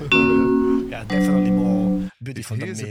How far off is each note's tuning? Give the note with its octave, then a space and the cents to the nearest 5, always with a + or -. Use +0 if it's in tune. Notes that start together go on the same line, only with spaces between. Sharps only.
A#3 +5 C#4 -30 F#4 +0
F#3 +15 D4 -5 C5 -40